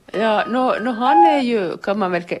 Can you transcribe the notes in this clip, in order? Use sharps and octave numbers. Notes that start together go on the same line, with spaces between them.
D#5
G6
G#5
F#5